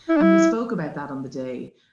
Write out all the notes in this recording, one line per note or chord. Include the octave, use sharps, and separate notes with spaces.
E4
D4
E4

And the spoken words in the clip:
And we spoke about that on the day.